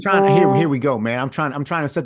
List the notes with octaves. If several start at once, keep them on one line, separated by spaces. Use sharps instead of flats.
G3